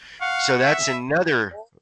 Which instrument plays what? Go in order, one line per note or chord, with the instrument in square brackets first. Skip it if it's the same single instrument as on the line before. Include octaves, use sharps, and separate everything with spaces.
[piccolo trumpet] F5 [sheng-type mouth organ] F#5 C#6
[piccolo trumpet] E5